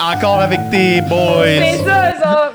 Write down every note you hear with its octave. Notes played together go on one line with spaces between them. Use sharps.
G2 F#5
D#3 G5
A2 F#5
E3 F#5
G2 F5
D#3 E5
C#5
F#2 D5
D#3 C#5
G2 C5